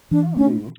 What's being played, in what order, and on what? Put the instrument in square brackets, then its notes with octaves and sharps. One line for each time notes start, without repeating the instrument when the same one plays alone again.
[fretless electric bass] E3 [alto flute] D4
[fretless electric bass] A3 [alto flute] C#4
[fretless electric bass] D4